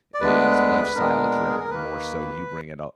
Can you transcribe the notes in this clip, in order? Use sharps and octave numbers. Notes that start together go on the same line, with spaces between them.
D5
D2 D3 G#3 B3 D4 B4
A#2 G#3 B3 D4 A#4
G#4
A#4
D#2 D#3 A#3 B4